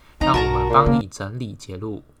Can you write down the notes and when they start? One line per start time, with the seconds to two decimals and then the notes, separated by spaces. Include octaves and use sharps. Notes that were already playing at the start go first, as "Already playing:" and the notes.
0.21 F3 C4 D#4 A#5
0.34 B1 F#4 A#4 A5 A#5
0.70 A#2
0.86 C#3 A#3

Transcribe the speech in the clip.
让我们帮你整理揭露